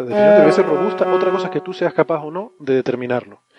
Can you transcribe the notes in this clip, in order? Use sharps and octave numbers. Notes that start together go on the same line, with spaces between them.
G#3
F#3
F#3
F#3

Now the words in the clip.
definición debería ser robusta. Otra cosa es que tú seas capaz o no de determinarlo.